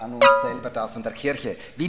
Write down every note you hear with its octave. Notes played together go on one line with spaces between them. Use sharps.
C#5 B5 D#6 F6